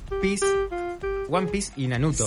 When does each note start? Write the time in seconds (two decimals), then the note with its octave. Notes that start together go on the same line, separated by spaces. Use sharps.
0.11 G4
0.42 G4
0.72 F4
1.03 G4
1.33 G#4